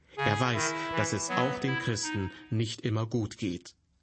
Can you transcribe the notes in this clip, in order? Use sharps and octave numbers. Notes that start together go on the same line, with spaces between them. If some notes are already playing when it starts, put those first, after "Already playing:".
C#3 G#4
D#3 E4
E3
F#3 B3
E4
D#4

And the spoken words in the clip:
Er weiß, dass es auch den Christen nicht immer gut geht.